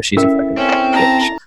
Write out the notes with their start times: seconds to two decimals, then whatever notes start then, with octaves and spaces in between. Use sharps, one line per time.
0.17 C#4 E4 A4 A#4 E5 G5
0.57 C4 C#4 C#5 G#5
0.93 A5 A#5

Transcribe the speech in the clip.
She's a fucking bitch.